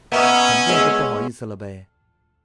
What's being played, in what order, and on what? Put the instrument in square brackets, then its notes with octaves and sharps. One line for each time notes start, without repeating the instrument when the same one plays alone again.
[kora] B3 D#4 E5 [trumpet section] C#4
[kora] G#3 C#5 E5